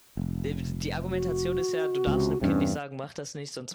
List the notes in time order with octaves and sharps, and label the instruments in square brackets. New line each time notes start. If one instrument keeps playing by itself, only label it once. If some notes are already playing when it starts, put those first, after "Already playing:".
[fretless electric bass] F1
[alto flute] F#4
[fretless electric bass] C#2 C3
[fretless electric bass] E2 G2 C3 [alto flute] C#4